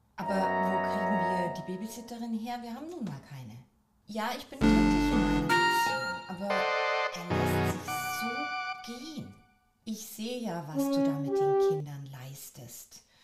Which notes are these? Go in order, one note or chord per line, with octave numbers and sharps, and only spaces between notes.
F#2 B3 C#4 D#5 E5 A#5
G1 F3 G3 A3 D4
E3 G#3 B3
F4 G4 A#5 F6
C5 G#5
A4 C5 D5 D#5 F#5 C6
F#2 B2 D#3 G#4
F#5 D6
C#4
G4